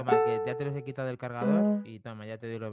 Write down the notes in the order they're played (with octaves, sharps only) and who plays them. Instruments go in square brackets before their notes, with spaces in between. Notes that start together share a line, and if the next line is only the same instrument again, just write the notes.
[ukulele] A4 F#5
[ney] G#3 [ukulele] B4